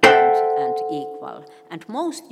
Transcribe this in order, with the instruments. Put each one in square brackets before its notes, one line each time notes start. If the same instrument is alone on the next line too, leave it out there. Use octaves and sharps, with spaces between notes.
[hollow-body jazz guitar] A4 C5 E5 F#5 G5